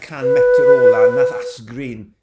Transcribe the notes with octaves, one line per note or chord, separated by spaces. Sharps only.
B4